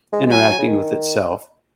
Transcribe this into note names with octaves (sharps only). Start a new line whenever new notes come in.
G#3
G#3
F#3 G#5
C#3
D#3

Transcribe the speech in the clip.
interacting with itself.